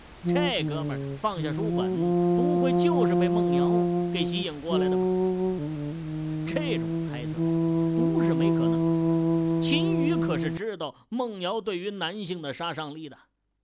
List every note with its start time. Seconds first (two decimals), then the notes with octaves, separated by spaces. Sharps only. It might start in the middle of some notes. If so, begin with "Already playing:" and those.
0.23 F3
0.57 D#3
0.68 D3
0.91 C#3
1.35 D#3
1.58 E3
1.71 F3
1.80 F#3
1.96 E3
2.02 F3
4.69 F#3
5.58 D3
5.67 D#3
5.76 D3
5.92 E3
6.03 D#3
6.47 E3
7.08 D3
7.22 D#3
7.35 E3